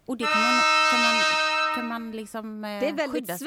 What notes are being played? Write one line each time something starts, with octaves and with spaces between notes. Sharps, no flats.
D#4 E6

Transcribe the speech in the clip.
Och det kan man, kan man, kan man liksom eh, Det är väldigt skydda sig.